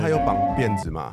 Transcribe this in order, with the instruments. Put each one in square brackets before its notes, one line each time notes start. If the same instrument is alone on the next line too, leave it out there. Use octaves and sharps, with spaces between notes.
[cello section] B3 C#4 D4 [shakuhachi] F5
[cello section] F#2 G3 E5 [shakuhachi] A5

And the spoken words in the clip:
他有绑辫子吗？